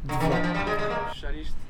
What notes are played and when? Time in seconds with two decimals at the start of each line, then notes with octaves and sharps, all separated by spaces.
0.09 D3
0.20 D#3
0.32 F3
0.44 F3
0.55 G3
0.67 G#3
0.79 G#3
0.90 A#3